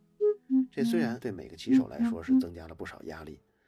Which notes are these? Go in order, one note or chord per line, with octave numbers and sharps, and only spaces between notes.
G#4
C4
A#3
C4
A#3
C4